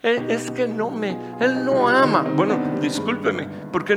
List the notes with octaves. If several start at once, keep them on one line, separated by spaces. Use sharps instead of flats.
B2 D#4 G4
B2
B1
B2 F4 G#4
F4 G#4
B2
D#4 G4
C2 F4
D#4 G4
D#3 C4 D#4
C4 D#4
D#3
B3 D4
D#2
G3 B3
G2 G#3
G1
G1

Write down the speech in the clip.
e, es que no me, Él no ama. Bueno, discúlpeme, ¿por qué